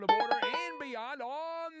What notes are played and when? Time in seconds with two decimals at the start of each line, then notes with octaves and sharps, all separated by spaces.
0.09 A4
0.20 G#5
0.31 G#5
0.42 B4
0.54 B4